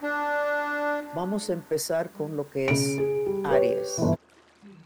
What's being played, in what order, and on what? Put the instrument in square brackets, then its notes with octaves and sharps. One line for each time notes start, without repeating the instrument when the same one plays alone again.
[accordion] D4
[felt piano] C#3 D7
G#4
G3
G4 B4 C#5
G1 E3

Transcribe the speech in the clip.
Vamos a empezar con lo que es Aries.